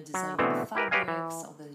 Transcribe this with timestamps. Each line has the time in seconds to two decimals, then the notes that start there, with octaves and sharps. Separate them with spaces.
0.14 F#3
0.38 B2 D3 E3 A3 B3 C4
0.75 E4 G4 A#4 B4
0.91 G4 B4 C#5 D#5 F5 G#5
1.08 E3